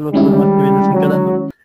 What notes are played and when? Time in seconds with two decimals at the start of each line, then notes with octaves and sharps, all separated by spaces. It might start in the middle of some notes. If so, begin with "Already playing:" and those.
0.13 D#3 G3 G#3 C#4 E4
0.94 F#3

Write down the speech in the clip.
los problemas que vienes encarando.